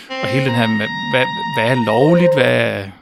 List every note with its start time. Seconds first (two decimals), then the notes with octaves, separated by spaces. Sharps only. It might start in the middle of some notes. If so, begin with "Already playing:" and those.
0.10 C4
0.48 A#5
2.01 C5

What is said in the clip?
og hele den her, hvad, hvad er lovligt, hvad er,